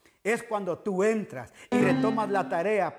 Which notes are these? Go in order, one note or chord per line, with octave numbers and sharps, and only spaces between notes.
B3
D3
C4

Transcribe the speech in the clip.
Es cuando tú entras y retomas la tarea,